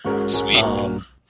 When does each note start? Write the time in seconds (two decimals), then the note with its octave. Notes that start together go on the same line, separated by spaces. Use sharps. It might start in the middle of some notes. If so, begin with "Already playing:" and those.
0.05 G#2 G#3 C#4 F#4 A#4
0.34 G#2 G#3 C#4 F#4 A#4
0.62 A#2 A#3 F#4 A#4